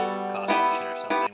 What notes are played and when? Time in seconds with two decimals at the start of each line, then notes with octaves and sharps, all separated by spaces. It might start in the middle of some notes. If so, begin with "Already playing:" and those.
Already playing: G3 B3 F#4 A4
0.48 B3 E4 G4 B4
1.10 B3 E4 G4 B4